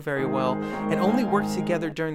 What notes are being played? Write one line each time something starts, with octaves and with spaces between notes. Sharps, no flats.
G#2 D#3 G#3 C4 G#4 C5
G#4 C5
C5
G#2 D#3 G#3 C4 A#4 C#5
C5 D#5
G5
F5 G#5
G#2 D#3 G#3 C4